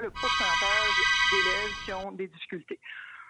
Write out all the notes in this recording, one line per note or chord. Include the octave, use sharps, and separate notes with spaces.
B5 C#6 D#6 G6 B6